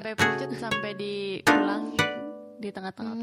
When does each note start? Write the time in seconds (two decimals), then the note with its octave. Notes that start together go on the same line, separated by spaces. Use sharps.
0.18 C#3 A3 F#4 G#4
0.71 C#5
1.47 A3 B3 D4 D#4 F4
1.99 B4 D5 F#5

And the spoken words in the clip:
Sampai pucet sampai dipulangin di tengah-tengah Hmm.